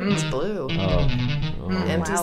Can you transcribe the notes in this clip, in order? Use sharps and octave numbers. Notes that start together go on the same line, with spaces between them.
D#3
E3
E3
D3
C#3
B2
B2
D3
D#3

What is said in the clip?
It's blue. Oh, Like, oh. Empty Wow.